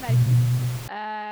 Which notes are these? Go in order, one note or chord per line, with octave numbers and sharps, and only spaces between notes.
B2
B2